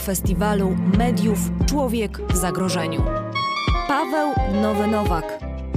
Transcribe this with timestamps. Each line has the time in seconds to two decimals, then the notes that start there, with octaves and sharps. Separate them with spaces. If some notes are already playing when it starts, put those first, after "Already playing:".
0.14 A2 F3
2.19 G#4
2.35 F#4
2.51 F#3
2.70 C#5
2.83 E4
3.06 D#5
3.35 C#6
3.56 D6
3.74 F4
3.98 G4
4.17 G5
4.38 C4
4.53 C#5
4.74 G#4
5.21 D#4